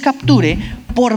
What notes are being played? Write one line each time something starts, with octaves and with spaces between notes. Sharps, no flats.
B2
A#3
G#3
A#3
B3
B3